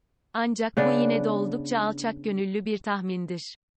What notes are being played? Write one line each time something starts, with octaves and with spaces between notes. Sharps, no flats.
C#3 B3 D4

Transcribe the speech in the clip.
Ancak bu yine de oldukça alçak gönüllü bir tahmindir.